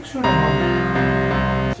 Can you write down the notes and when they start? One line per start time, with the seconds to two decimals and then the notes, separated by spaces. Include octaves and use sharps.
0.24 C2 A#5
0.60 F3
0.95 C2
1.31 C2